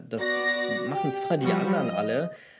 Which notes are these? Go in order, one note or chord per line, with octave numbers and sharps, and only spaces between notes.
B3 F#4 D5 A#6
G4
F3 G3 F#4
D#5